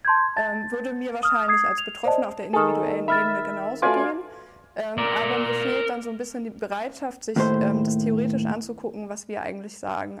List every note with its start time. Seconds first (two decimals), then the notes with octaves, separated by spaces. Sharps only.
0.05 A5 C6 G6 G#6
0.37 A5 A6
1.23 D#6 F6
1.48 D#6 G#6 C7
1.78 F7
2.05 C5 D5 D#5 A5
2.53 D#3 G#4 A4
3.08 E5 B5 F6 A6
3.82 A3 F4 F#4 B4 D5 F5 G#5
4.98 A#4 D5
7.36 D#2 A2 C5